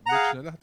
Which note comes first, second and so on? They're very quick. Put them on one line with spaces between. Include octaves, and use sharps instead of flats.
A#5 F#5 G#4 F5